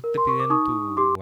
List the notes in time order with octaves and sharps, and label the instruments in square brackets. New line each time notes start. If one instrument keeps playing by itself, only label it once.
[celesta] A#4
C6
C#6
D6
D#4 C#6 D#6
G4 C6 D6